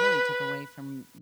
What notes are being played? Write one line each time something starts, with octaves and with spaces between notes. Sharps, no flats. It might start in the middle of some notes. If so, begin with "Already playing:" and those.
Already playing: B4